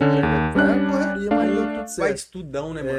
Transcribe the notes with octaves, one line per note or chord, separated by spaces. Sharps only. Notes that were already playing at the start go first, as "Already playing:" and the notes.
D3 C#4
D#2
G3 C#4 D4 F#6
A3 D4 F5